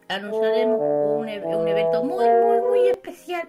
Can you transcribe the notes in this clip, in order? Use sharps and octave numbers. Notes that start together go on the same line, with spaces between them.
A3
D3
E3
A#3
B4